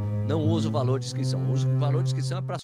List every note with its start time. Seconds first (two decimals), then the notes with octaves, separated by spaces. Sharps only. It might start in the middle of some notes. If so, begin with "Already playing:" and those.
Already playing: G#2
0.43 A2
0.76 B2
1.10 C3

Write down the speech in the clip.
não usam o valor de inscrição. O valor de inscrição é para